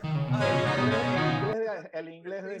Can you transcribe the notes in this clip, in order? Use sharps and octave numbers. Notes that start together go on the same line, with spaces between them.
D#3
C#3
B2
G#2 G#3 C#4
C#3
G#2 B3 D#4
B2
G#3 C#4
B2
D#3 B3 D#4
C#3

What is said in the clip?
el- el inglés, el inglés de, el inglés de.